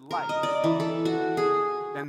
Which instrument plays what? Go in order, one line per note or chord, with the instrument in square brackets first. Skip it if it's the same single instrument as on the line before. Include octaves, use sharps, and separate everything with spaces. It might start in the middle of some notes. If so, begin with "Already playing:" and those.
[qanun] A#4
D#5
D5
E3
A4
F#4
G#4